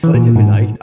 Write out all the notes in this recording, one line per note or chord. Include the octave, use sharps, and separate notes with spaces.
E3
A#2
A#2
G#2